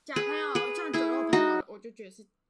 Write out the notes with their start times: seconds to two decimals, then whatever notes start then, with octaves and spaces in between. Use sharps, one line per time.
0.16 G#4 B4
0.55 G#4 B4
0.94 E4 G#4
1.33 D#4 F#4